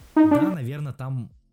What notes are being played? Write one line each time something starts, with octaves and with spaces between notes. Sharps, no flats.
D#4
D4